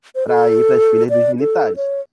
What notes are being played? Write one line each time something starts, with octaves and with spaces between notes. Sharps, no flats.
C5
A4
D5
A4
C#5